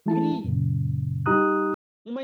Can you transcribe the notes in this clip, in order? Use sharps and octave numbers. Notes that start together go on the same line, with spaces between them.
E3 G#3 A3 E4 A5
F#2 A#2 C#3
G3 D#4 G4 A#5 D#6 F#6